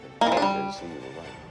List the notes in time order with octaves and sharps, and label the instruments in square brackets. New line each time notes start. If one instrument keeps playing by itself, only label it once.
[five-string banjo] A#3
E3
F3
D4
G3